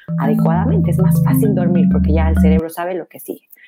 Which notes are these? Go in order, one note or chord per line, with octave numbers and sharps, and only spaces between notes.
E3
A3
E3
F2
E3
C#3
E3
C#3
C4
G#3
F#3
F#3
D#2
D#2
D#2
F#3